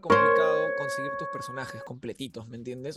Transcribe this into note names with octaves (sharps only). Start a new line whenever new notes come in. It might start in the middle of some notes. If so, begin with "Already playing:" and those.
A#4 C5 C#5